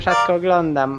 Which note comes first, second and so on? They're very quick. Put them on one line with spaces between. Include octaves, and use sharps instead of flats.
F5 D5 A#4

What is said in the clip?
rzadko oglądam,